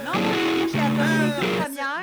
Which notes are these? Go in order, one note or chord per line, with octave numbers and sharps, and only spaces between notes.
F#3 A#3 C4 D4 E4 G#4
E4 F#4 G#4
C#3 A3
F#3 F4 G#4 A#4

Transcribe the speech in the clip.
de non, moi, là-bas. d- moi j'ai adoré Non, les deux non, premières.